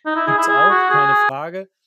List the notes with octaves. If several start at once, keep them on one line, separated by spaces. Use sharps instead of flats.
D#4
E4
G#4
E4
G#4
F#4
G#4